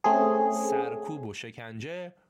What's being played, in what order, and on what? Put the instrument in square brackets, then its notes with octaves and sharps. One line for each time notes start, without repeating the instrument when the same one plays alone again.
[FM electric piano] A3 C4 C#4 G#4